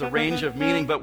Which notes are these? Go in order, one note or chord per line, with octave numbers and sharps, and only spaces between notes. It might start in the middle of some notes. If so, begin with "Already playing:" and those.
B3
A#3
B3
C#4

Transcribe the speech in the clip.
a range of meaning, but